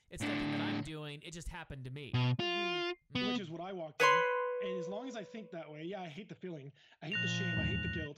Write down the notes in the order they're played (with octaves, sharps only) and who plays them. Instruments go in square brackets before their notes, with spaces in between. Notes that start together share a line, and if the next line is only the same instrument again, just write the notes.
[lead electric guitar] A2 D4
B2
F4
B3
[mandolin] B4 C#5 B5 C6
[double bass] A#2 F3 [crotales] F#6 A#6 F7
[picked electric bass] D1 E2 G#2